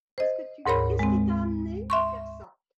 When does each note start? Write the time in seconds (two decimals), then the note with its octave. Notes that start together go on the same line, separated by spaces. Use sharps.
0.18 C5 D#5
0.66 D2 G#2 A#4 C#5 B5
0.99 G#3 C4
1.90 E5 C6 C#6